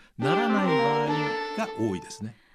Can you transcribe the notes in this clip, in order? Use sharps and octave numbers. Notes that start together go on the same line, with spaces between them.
D4 G4
C4
D4
C4 A#4
A#3
D4 A4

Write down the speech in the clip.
ならない場合が多いですね。